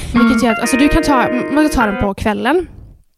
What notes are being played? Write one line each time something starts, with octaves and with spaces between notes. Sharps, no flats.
A#3 C#6 F6
F5
D#4 F4 A#4 D#5
B3 B4 C5 F6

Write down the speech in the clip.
Vilket gör att alltså, du kan ta, man ska ta den på kvällen.